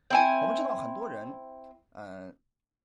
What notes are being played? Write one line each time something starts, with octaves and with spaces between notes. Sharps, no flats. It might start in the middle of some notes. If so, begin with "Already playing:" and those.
C4 E4 G#5